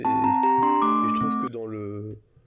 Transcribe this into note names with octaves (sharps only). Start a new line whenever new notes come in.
C4 A5
C4 A#5
G4 A#5
D4 C6
A3 D6
A3
C4